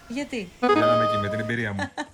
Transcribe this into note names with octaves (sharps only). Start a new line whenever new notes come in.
B3
G#4
D#4
D#5